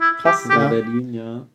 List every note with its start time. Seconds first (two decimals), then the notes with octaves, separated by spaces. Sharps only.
0.01 E4
0.25 G4
0.50 G4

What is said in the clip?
Krass, ja. Berlin, ja.